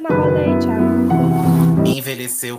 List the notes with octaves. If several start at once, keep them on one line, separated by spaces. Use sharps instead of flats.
F#1 F#2 D#3 F#3 B4
F#2 F#3 B3 E4
F#2 F#3 B3 E4
E2 C3 E3 F#5
E2 C3 E3
A2 G3 C4 D#4